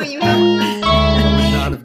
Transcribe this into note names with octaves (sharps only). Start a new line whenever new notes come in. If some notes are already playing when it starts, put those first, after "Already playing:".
A2 G#3 F4 A#4
D2 E4 E5 C#6